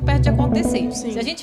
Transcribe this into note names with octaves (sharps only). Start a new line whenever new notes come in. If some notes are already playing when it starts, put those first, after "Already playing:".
Already playing: C#2 B2
A3
B3
A3
B3